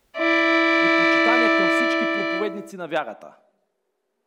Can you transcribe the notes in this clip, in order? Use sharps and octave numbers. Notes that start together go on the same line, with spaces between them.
E4 D5